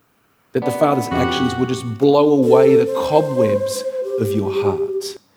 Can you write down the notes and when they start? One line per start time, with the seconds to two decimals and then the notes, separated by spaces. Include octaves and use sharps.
0.62 B3 D4
1.11 F2 C#3 F#4 G4
2.43 A4
2.87 C5
4.04 G4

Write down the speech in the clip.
That the Father's actions would just blow away the cobwebs of your heart.